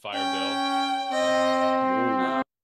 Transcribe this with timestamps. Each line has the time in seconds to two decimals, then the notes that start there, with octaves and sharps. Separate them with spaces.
0.13 C#4 G5
1.12 C4 D#5